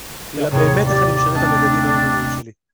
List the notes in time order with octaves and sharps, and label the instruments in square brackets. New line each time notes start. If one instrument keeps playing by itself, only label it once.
[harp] D#2 A2 C3 [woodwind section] G#4 C#5
[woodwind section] G4 D5
[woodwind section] A3 C4 D4 [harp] D#5 A5